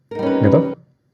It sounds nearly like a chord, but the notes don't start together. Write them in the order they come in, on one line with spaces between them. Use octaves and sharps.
A#4 D#4 G3 C#4 B4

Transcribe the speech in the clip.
Готов?